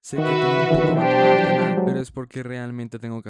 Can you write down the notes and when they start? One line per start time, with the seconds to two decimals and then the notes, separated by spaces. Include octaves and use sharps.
0.18 D#3 F#4 B4 E5
0.58 D3 E3
0.71 D3 E3
0.84 D#3 F3
0.97 E3 F#3 D4 G4 C5
1.17 F3 G3
1.37 E3 F#3
1.57 F3 G3
1.78 F#3 G#3